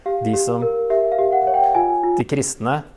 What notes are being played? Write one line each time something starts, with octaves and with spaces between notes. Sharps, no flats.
G4 F5
G4
A#4
G4 E5
F5
G4
F#5
C#5
G5
F4 G#5
F4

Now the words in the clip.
de som de kristne